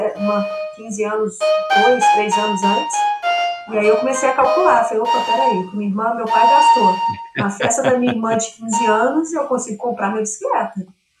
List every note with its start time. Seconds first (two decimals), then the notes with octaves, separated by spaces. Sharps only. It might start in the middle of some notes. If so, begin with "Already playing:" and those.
0.18 D#5
1.41 D#5
1.71 G5
2.01 G#5
2.32 A#5
2.63 A#5
2.93 G#5
3.23 F5
3.84 D#5
4.14 C5
4.45 D#5
5.07 A#5
6.29 A#5
8.73 A#5